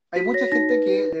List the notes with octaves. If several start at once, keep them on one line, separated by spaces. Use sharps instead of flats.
F#4 B6
C#5 A#6
D#4 A#6
B4
B4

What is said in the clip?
hay mucha gente que le